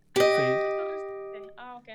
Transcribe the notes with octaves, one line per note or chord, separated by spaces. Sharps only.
G4 D#5